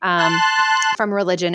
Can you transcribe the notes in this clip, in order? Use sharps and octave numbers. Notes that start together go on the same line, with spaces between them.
A5 C6 F#6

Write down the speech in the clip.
Um, from religion.